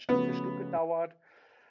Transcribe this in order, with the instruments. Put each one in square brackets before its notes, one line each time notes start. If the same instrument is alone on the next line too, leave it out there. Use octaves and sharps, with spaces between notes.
[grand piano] C#3 F3 A3 C#4 F#4 [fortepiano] B3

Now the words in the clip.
Stück für Stück gedauert